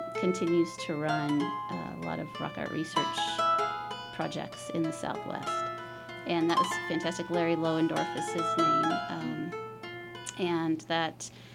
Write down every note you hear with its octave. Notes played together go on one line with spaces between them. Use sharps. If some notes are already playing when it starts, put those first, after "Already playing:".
Already playing: E5
A4
C5
C5
E4 F5
B5
G#4 C6
C5
C5
D5
D5
E4 B5
G#5
B4
E5
G#4 F5
B4
D5
D5
E4
G#4
F5
F4 E5
B4
F4
G#4
D6
C6
B5
F4 A5
B4
G#4
B4
F4 G#5
G#5
A4
E5
E4 E5
G#5
B4 F5
F4
A4
F4
B4